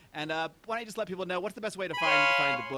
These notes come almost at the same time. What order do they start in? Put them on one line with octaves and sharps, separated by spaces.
B5 G#5 C6 C#5 F5